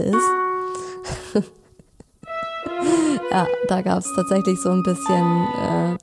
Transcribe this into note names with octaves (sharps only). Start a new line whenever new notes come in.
F#4
E5
F4
B4
C#4 D#6
B3 A5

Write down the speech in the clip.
ist. ja, da gab es tatsächlich so ein bisschen äh,